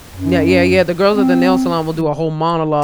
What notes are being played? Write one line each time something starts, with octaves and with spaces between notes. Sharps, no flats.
F#2
C4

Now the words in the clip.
yeah, yeah, yeah. The girls at the nail salon will do a whole monologue.